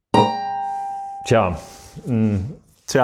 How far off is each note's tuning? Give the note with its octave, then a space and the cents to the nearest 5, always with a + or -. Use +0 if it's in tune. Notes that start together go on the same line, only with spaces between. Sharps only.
G5 +15 A#5 +0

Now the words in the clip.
tja, mh, hm, Tja.